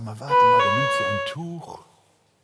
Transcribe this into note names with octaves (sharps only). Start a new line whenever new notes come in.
B4
C#5